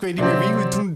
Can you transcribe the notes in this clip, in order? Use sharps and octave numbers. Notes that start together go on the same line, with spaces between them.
C3 F#3 C4 D5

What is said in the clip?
weet niet meer wie. We toen